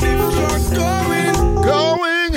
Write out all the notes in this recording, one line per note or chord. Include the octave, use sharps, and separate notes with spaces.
C3 F3 G4
G#4
A#2 F3 G4
A#2 F3
C3 F3 G4
F4
G4
A#2 F3 G#4
G4
A#2 F3 G4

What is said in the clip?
if you're going, going,